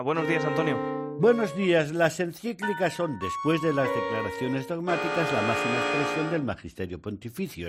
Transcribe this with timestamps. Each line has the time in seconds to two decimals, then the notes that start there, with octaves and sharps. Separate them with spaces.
0.15 D3 C4 A#4
1.21 C#5 C#6
2.62 A#5 F#6 A6
3.21 C#6
3.83 C#4 A#4 B4 C#5
4.87 D3 D#3 F3 A#3 D4 G#4